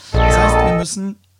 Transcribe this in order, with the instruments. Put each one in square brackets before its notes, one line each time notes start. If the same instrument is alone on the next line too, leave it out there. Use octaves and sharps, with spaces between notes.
[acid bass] A#1 [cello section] A4 D#5